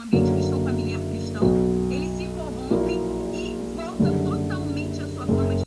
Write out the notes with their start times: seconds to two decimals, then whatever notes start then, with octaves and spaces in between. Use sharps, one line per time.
0.13 F#1 F#2 D3 F#3 A#3
1.41 B1 B2 F#3
2.71 A#1 A#2 F#3 A#3 E4
3.99 F#1 F#2 D3 G3
5.27 F#1 F#2 C#3